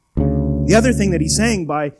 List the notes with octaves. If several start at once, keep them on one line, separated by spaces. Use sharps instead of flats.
D2 C#3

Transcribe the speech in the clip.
The other thing that he's saying by